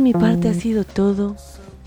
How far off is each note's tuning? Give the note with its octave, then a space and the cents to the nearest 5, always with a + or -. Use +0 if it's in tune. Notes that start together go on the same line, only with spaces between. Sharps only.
F3 -20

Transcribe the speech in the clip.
mi parte ha sido todo.